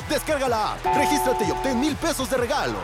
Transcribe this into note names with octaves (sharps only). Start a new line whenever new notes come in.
F#4 F#5 A5